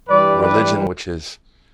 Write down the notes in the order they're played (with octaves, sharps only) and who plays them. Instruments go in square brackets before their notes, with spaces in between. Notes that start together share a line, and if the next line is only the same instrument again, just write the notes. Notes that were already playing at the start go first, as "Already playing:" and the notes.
[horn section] G2 E3 G3 B4 D5
B4 D5